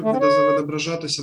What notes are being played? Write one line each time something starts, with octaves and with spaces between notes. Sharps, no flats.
A3
C4
C#5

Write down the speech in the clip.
відображатися